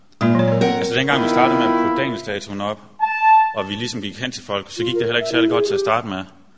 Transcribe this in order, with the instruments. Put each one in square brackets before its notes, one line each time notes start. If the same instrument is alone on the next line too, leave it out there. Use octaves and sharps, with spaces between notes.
[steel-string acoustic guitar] A#2 [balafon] G#3 A#3 F4
[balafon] F#3 C#5
A#4 C#5
[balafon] C4 [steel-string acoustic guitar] A#4 F#5
[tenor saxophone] D#3 [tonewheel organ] B3 [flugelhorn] E4 [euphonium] F4
[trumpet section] A5
[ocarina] F4
A#4
E5
E4
G#4
G4